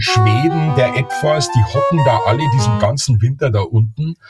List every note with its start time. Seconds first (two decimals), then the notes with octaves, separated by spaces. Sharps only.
0.07 F#4
0.34 F#5
0.49 G4
0.67 B3
1.10 G5
1.25 F4
1.49 A5
1.75 C#5
1.98 A#5
2.19 A#4
2.40 A#5
2.58 G#3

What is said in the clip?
Schweden, der Edfors, die hocken da alle diesen ganzen Winter da unten.